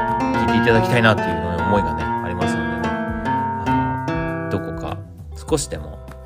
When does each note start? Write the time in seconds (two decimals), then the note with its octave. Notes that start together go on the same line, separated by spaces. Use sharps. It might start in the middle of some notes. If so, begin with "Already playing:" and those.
Already playing: A#2 A3
0.20 C4
0.34 A#2
0.48 A#3
0.75 F#3
1.18 A3
1.58 A#2
2.00 A#2
2.41 E3 A#3
2.84 A3
3.25 C3
3.66 C3
4.08 E3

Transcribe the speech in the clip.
聞いていただきたいなっていう思いがね、ありますのでね、あの、どこか少しでも